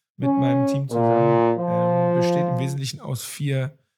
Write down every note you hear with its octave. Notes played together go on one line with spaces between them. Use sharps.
C#4
A#2
F3